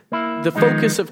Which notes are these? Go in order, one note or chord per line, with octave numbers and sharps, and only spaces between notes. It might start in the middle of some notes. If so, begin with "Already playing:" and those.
A#3 E4
D#3 F3 G#3 D#4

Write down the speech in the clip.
the focus of